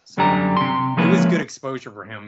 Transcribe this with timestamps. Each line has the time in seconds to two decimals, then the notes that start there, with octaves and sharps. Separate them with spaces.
0.18 F#2 D3 G3 G4 A#5
0.57 C3 C6
0.97 F3 G#3 A#3 C#4 E4 B4